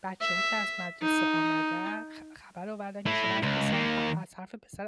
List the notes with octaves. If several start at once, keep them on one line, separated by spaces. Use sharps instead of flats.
E5
D#4
A3 E4
C#2
D#3 A#3